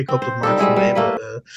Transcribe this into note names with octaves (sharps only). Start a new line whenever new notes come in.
C4
C5
G3 D#4 A4
G3 G#3 E4 F#4
G3
A3 A#3 B4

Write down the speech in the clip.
Ik hoop dat Mark van Leeuwen eh,